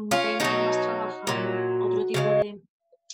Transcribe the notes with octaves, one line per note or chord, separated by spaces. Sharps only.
C#4 F4
B2 F#3 D#4 F#4
A#2 F#3
C#3 F3 G#3